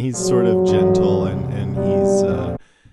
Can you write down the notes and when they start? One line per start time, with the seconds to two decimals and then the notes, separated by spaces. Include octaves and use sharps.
0.13 A#2 F3 F#3 G#3
0.68 A1 G#2 E3 A3 C#4
1.22 F1 E2 C#3
1.76 A#2 F#3 G3 B3 D#4
2.30 A#1 A#2 F3 A3 C4